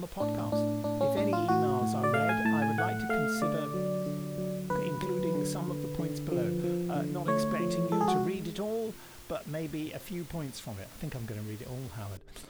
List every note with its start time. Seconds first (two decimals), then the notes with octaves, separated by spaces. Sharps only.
0.20 A2 D4
0.52 A2 D4
0.84 A2 D4
1.01 C#4
1.17 A2 D4
1.33 F4
1.49 A2 F#4
1.81 A2
2.04 D5
2.13 A3 F5
2.29 G#5
2.45 A2 A5
2.62 G#5
2.78 A3 F#5
3.09 A3 F5
3.42 D3 D5
3.74 F#3
4.06 D3
4.38 F#3
4.70 D3 B4
5.02 F#3
5.35 D3
5.68 D3
5.99 D3
6.32 F3
6.64 F3
6.96 D3
7.28 A3 C#5
7.60 F3
7.92 G#3 A4
8.01 G#4
8.08 F#4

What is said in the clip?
the podcast. If any emails are read, I would like to consider including some of the points below. Uh, not expecting you to read it all, but maybe a few points from it. I think I'm going to read it all, Howard.